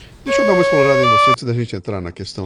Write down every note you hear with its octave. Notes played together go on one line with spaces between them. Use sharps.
C#5
D5